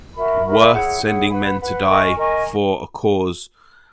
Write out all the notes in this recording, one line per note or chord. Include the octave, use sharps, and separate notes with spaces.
F#4 A#4 E5 B5
F#4 A#4 E5 B5
E4 G#4 C#5 F#5
E4 G#4 C#5 F#5
B4 F#5 B5
B4 F#5 B5
A#4 D#5 G#5 C#6
A#4 D#5 G#5 C#6